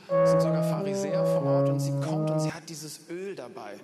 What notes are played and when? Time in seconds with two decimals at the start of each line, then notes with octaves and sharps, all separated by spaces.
0.11 E3 C#5
0.44 D#5
0.76 G3
1.09 E3 C#5
1.40 C#3 C#5
2.05 D#3 D#5